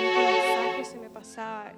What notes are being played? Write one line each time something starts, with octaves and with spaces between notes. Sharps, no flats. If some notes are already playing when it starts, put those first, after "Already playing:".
Already playing: F#4 A4 C#5